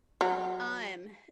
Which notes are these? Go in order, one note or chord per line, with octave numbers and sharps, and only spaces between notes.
F#3